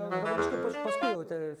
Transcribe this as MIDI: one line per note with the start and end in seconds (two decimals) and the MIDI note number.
0.11 0.19 54
0.25 0.33 52
0.37 0.49 40
0.51 0.71 41
0.73 0.84 62
0.87 0.98 73
1.02 1.11 65